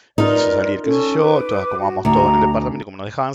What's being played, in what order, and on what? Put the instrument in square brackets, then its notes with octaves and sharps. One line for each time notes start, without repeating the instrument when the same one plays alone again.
[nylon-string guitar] D#4 F4 [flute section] A#4 B4 D5
[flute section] C#4 A4
B4 D6
F#4
[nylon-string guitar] D2 [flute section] F#4 A#5